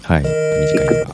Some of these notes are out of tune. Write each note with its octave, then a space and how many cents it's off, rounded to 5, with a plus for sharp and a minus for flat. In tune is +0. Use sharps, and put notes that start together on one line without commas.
D#3 +0 A#4 +0 D#5 +0